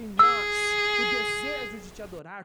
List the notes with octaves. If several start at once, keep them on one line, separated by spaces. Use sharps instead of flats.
G#4 E6